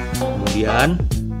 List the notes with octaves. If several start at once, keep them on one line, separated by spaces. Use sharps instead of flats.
C4
G4 G#4 A#4 D#5